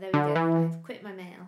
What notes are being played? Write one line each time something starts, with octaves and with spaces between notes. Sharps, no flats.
D3
E3